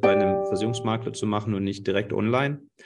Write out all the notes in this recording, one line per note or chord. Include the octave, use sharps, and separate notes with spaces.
G4 D5 G5